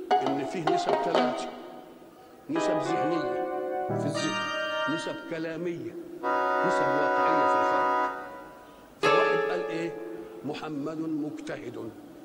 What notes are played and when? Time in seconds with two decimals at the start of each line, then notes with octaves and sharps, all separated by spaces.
0.11 G#4 F#5
0.26 E4
0.67 F4 G4 F5
0.89 C#3 D#4
1.15 B3 E4 D#5
2.55 D#4 E4 G4 G#4 B4 D#5
2.85 F#4 C5 D5 F#5
3.88 A#2 D#3 G3 E4
4.14 D5 D#5 A#5 F6 G6
6.23 C#4 D#4 F#4 B4
9.03 G#4 A4 C#5 D5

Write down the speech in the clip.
إن فيه نسب ثلاثة نسب ذهنية في الذهن نسب كلامية نسب واقعية في الخارج فواحد قال إيه؟ محمد مجتهد